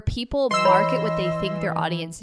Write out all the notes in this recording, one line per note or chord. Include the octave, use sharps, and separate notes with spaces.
E3 D#5 C6 E6
C#5 B5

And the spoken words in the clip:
people market what they think their audience